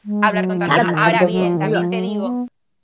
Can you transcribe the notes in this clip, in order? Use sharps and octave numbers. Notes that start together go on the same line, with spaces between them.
G#3
F#3
F3
D#3
F3
D#3
F3
F#3
F#3
F3
D#3
F3
F#3
G#3
B3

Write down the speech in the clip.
hablar con tu Claro, Ahora bien, también te digo,